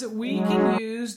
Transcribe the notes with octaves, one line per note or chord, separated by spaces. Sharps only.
F#3 G#3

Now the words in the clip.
that we can use